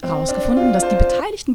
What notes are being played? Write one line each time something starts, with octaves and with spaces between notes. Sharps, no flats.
C4
D4
F4
C5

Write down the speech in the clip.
herausgefunden, dass die beteiligten